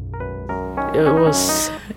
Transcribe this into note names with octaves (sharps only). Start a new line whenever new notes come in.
A#4
F#2 B4
F#2 A#4
D#3 C#4
D#3 C#4
D#4
C#4
F#2
D#4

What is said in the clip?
it was